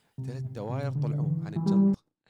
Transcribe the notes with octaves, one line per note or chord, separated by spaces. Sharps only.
C3
A2
C3
D3
E3
E3
G3